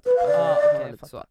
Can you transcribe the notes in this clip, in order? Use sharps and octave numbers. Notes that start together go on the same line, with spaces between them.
B4
F5
D5